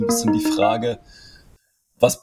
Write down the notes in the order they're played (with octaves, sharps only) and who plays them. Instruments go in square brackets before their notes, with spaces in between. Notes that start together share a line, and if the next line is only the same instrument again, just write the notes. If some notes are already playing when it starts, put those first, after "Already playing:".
Already playing: [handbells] A#4
A#3
D#4
D#4
F5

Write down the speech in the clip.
ein bisschen die Frage, was